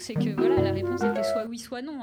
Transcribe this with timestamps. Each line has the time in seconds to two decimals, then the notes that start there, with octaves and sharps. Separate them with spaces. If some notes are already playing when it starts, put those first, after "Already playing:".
0.16 D#3 G3 B3
0.38 B3 C4 E4 F#4 A#4
0.57 G2 C3 D5
0.81 F4
1.01 G#3 A#4 A5
1.16 C#5 E5